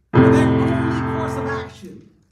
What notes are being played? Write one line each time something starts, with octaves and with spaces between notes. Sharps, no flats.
F2 A2 C3